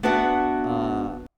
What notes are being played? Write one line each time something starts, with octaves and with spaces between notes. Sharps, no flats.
B3 D4 F#4 B4 E5 F#5